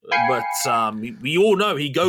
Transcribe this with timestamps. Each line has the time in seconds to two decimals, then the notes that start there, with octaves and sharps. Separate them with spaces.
0.11 F5 G5 G#5 B5 C7 C#7